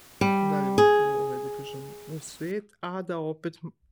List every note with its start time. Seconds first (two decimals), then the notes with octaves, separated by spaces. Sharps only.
0.21 G3
0.78 G#4